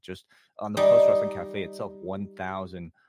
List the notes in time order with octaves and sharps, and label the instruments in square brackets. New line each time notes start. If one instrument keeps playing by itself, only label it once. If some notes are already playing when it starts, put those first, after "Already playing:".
[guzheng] G3 D#4